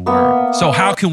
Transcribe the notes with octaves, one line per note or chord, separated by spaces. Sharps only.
A#3 B3 E5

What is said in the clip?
word. So, how can